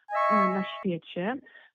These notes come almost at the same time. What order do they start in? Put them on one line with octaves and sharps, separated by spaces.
G#5 D#5 E5 C#6